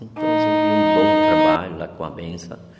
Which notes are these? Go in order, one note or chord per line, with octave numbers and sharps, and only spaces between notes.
D#4